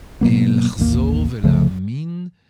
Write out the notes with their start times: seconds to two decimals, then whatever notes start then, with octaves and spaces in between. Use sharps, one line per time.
0.21 B2 F#3 A#3 B3
0.78 A1 D#2 G#3 A#3
1.43 C2 C#3 F3 A3